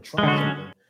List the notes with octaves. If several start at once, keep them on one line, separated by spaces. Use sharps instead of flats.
D3 F#3 G#3 C#4 F#4